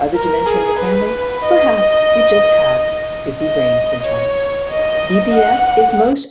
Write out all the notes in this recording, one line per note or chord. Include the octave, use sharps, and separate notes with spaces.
A#4
G#4
B4
D#5
D#5
C#5
D#5
F#5